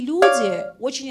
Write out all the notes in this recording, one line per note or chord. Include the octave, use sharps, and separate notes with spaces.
C#5 D5 F5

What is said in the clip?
люди очень